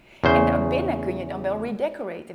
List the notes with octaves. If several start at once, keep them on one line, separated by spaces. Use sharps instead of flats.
E2 C#3 C5